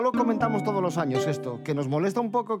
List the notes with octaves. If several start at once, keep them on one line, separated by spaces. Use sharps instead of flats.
A#3 C4 C#4 D#4
D3 B3 F#5
G4 D5